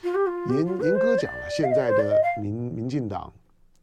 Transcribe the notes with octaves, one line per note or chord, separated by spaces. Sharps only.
F4
G4
F4
G4
F4
B4
C5
D5
F5
D#5
D5
C5
D5
D#5
F5